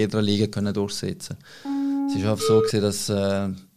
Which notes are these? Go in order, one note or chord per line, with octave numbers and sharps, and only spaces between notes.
C#4
A4 D#6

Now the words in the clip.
jeder Liga können durchsetzen Es ist auch so gewesen, dass äh,